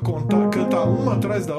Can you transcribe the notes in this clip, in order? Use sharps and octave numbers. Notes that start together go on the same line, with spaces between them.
A#2
G#3
C4
A#2
A#2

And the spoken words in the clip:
contar- cantar uma atrás da